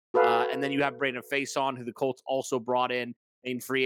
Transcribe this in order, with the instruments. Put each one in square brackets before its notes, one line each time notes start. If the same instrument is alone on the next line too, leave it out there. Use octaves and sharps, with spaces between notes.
[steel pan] F#4 A4 B4 F5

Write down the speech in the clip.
Uh, and then you have Brandon Facyson, who the Colts also brought in in free